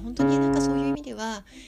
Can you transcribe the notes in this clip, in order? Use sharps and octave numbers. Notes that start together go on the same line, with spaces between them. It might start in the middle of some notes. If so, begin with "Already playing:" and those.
C#3